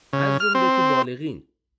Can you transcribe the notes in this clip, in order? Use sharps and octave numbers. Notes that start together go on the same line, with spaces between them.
C#3
F6
C4